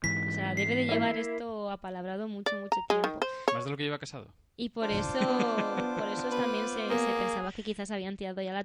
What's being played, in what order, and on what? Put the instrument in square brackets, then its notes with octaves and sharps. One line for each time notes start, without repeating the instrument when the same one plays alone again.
[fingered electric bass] G#2 E3 [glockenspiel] B6
[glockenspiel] C7
[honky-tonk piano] A#3 E4
[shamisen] D5
A#5
G#3
D#3
C5
C#5
[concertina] D4 [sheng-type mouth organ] F4 C5 D6
[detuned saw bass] B3
[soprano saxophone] B4
[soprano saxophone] A#3 [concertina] G#4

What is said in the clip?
O sea, debe de llevar esto apalabrado mucho, mucho tiempo. Más de lo que lleva casado. Y por eso, por eso también se, se pensaba que quizás habían tirado ya la